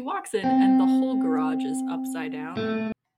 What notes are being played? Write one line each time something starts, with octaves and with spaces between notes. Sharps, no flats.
C4
A3